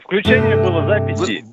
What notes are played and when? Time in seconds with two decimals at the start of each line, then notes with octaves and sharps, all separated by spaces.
0.25 G2 C3 A3